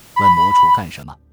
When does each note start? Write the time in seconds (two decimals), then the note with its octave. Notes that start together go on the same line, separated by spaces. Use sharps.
0.16 B5